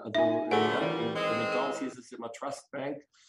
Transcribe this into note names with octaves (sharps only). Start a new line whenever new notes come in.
D#4 E5 G#5
D3 F#3 A3 G#4 B4 F#5
A#2 E3 G3
D#3 G#3 C4
G#4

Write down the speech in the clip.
Also in, in, bei McDonald's hieß es immer Trust Bank.